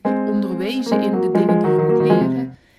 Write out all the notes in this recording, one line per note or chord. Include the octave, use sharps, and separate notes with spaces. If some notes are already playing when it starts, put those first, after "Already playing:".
G#3 C4
A#3
G#3 C4
F#3 A#3
F3 G#3
F3 G#3
D#3 F#3
D#3 F#3
F#3 A#3
D#3 F#3
F3 G#3
C3